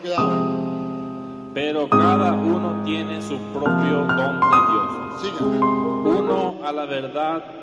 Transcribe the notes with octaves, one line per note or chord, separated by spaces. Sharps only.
C3 F3 G#3 C4 D#6
G#2 G#3 C4 D#6
C3 F3 A#3 F6
F6
C6
D#6
C3 G#3 C4
C6
A#4
G#4
A#4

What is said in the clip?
cuidado. pero cada uno tiene su propio don de Dios. Siga. uno a la verdad